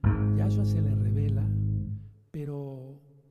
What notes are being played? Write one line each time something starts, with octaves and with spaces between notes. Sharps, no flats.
G#1 G#2